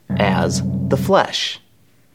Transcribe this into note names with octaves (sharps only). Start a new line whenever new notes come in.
C2 F#2